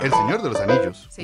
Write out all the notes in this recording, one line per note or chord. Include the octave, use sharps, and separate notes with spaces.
E3 A5 B5
F5
D5
E4 B4 C5 F5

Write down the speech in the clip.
El Señor de los Anillos, Sí.